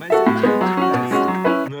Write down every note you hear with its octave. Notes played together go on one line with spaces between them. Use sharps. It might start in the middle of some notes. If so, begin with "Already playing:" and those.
F#4 A4 E5
A2
G#3 B3
F#3
C#4 F#4
B2
G#3 C#4 F#4
F#3
C#4 E4 B4 E5